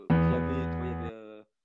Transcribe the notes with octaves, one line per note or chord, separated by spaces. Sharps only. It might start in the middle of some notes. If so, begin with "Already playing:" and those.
E2 B3
E2